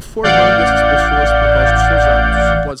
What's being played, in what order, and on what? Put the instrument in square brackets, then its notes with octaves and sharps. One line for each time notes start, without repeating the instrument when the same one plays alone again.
[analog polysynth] A1 D5 F5 F#5 G6